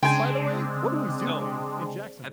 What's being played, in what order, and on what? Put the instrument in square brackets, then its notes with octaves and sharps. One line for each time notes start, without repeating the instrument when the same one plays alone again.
[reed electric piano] C#3 C6 [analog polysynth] G#3 C4 D4 [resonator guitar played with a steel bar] G5 G#5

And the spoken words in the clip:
By the way, what are we Still, doing in Jacksonville?